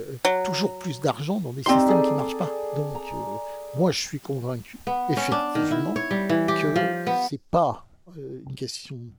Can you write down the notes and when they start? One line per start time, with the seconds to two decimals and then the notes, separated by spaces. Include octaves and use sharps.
0.25 F#3
1.66 C4 D#4 G4 D5 C6
1.88 G#4 A4 D5
2.95 A#5
4.87 B3
5.17 C#4
5.32 D4
5.55 D#3
5.71 E4
5.96 C#5
6.11 G3
6.29 E3
6.48 G4
6.76 F3
7.07 B3